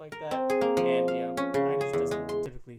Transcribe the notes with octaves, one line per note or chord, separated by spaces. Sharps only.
A#4
C4
G#4
A#3
F3
F5
C#4
C#3
G#4
E2
G#3
C6